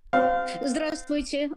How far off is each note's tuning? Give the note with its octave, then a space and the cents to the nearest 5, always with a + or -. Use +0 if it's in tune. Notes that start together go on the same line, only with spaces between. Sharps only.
C4 -35 F5 +0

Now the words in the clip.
Здравствуйте.